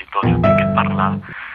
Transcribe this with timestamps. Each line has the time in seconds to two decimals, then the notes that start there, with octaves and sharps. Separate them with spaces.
0.23 A#1 E2 A#2
0.44 G2 D3 F3 E5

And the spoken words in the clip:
i tot jo tinc que parlar,